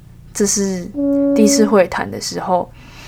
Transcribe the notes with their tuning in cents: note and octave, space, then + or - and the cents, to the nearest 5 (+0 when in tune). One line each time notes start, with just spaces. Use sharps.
C#4 +20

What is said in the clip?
这是第一次会谈的时候，